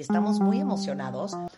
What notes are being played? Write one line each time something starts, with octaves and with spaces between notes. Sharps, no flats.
G#3
G3
F3